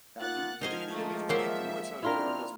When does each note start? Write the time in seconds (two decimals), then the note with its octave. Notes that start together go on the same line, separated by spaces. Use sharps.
0.20 A#3 D#4 F4 F#5 F#6 A6
0.61 D#3 F3 G#3 D#4 C5 D#5 F6 G#6
0.90 A3 A#3
1.29 F#3 A#3 C5 E5 F5
2.03 D#3 C4 D4 E4 F4 A#4 F6